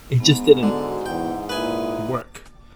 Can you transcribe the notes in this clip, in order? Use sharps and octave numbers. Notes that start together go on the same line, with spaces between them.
G#2 B3
D3 F#4
E2 E4 F#5 G5
A#2 E4 B4 E5 G#5 D#6